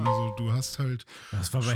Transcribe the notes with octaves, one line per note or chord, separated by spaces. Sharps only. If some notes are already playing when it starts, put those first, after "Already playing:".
C5 A5 A#5 C6